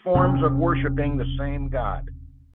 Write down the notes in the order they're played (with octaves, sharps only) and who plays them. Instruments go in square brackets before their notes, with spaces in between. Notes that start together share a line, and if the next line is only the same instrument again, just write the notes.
[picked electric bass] D#1 C3 C4 C#4